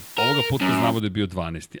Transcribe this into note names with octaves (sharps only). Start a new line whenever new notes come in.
A#4
F#2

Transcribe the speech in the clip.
ovoga puta znamo da je bio 12.